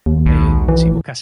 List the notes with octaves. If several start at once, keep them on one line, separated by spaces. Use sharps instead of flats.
D#2
B1
E3